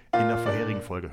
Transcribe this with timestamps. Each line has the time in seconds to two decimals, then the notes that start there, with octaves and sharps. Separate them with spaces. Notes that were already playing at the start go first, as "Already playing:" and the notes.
0.13 A#2 F4 F5
0.46 A#2 D4 D5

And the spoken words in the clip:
in der vorherigen Folge